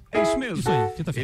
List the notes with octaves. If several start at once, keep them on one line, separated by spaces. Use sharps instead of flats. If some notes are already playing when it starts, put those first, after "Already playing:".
E4 G#4
F#4 A4